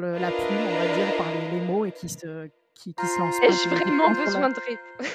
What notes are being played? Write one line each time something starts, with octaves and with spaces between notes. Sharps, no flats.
D4 E4 F4 A#4 B4 D#5
F4 C5 A#5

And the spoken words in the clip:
le la plume, on va dire, par les les mots et qui se qui qui se lancent pas Ai-je vraiment la besoin de rép